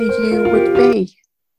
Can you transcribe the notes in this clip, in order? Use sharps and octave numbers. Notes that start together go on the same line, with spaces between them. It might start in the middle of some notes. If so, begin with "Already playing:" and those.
Already playing: A#4
C5
F4
F4
G4
F4 G4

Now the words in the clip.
you would be.